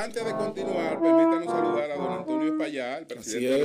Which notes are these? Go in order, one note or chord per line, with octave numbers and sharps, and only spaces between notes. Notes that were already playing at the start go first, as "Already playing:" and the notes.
C3 D#3 F3 A3
A2 C#3 E3 G3 A3 B3
E4
B2 D3 E3 G3 A#3 F4
F2 D3 F3 F#3
D#4